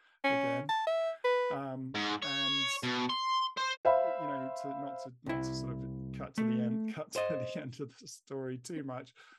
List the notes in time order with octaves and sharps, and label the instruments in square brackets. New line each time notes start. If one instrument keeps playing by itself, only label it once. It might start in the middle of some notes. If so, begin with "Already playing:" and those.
[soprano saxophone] C#4
A5
E5
B4
[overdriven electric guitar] G#2
C#5
B2
C6
C5
[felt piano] C5 E5 F5 B5
[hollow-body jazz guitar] C2 E4
A3
C5 D#5